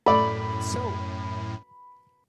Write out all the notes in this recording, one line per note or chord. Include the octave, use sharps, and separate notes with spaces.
F#2 A2 A3 D5 B5